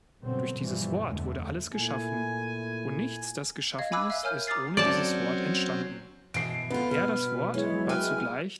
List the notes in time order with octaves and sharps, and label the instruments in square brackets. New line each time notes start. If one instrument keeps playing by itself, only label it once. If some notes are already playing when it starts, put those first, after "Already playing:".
[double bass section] G2 B2 D3 F#3 C4
G2 B2 E3 F3 G3
F#1 E2 D3 G#3 A3
[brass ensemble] A#2 A3 E4 G#5
[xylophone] D#5 F5 G#6
G#5 B5 D6 E6 F#6 G#6
E5 F5 E6
A#4 C#5 G#5 F6 G6
A#5 D6 D#6 F6 A6 C7
[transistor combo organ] F#3 C4 C#4 [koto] D5 A5
[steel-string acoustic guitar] B2 E3 [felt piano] C7 D7
[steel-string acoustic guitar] D3 F4 [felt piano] B3
[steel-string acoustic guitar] G2 B4 [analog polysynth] B2 [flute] F6
[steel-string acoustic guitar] E3 [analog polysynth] F#3 G#3 E4 [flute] C#5
[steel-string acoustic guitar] B4 G5 G#5 [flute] F6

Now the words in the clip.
Durch dieses Wort wurde alles geschaffen, und nichts, das geschaffen ist, ist ohne dieses Wort entstanden. Er, das Wort, war zugleich